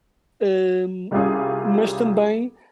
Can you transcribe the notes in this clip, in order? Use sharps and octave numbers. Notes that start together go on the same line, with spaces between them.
C2 G3 C#4 F4 G#4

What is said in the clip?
uh, mas também,